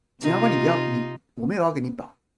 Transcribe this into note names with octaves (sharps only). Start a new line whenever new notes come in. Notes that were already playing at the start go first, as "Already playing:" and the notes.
C3 D#4 F4